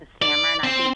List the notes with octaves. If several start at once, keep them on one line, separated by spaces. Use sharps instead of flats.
D5
C4